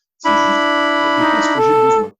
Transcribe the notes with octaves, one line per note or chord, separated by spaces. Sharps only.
D4 E4 B5
D#4
A4